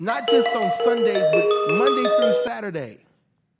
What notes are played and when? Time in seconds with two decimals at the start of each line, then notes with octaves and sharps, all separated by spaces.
0.09 F5
0.28 A#4
0.46 F5
0.62 F5
0.80 A#4
0.97 A#4
1.15 D#5
1.33 G#4
1.51 D#6
1.69 G#4
1.87 D#6
2.05 D#5
2.22 B4